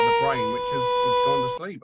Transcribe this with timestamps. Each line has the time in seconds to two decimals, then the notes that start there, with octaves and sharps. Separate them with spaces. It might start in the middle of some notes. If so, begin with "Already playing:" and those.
Already playing: A#4
0.35 B4